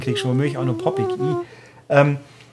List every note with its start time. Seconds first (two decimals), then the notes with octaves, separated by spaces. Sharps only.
0.05 G#4
0.18 G4
0.30 G4
0.43 F4
0.56 F4
0.68 E4
0.80 F#4
0.94 G4
1.06 F#4
1.18 F#4
1.31 F4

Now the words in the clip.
kriegst, womöglich auch nur poppig. Ähm,